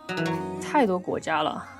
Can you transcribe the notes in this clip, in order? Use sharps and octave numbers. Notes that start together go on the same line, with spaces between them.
F#3
E3
F#3